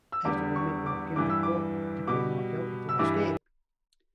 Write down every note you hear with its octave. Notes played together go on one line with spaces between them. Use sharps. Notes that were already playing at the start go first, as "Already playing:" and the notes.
E6
E2 D3 G3 D6
C#6
D6
G2 E3 G3 D6
E6
D6
B2 G3 D6
E6
G2 E3 G3 D6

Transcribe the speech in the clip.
after we made our appearance at court to plead not guilty to the escape.